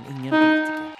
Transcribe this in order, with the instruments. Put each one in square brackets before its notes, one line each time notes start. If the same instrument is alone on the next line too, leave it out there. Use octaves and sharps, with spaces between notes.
[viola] D#4